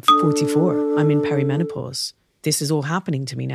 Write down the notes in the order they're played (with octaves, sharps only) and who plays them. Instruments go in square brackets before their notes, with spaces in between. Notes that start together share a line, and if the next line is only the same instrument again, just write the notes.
[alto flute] D4 [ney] A4 [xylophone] D#6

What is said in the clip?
44. I'm in perimenopause. This is all happening to me now.